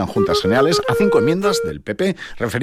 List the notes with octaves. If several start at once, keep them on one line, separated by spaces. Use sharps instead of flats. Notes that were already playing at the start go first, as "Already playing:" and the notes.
G4
G#4
A#4
G#4
G#4
C5
A#4
G#4
A#4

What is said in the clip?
en Juntas Generales a cinco enmiendas del PP referidas